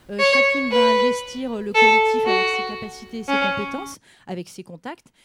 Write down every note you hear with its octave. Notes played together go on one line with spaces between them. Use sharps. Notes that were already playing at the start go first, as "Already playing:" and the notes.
C#5
B4
A4
F#4
C#4